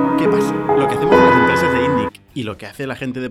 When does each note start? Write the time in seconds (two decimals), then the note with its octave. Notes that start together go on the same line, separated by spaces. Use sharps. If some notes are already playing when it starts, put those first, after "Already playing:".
Already playing: C#3 D#4 B4
0.25 G#3
0.69 G#4
1.11 F2 B4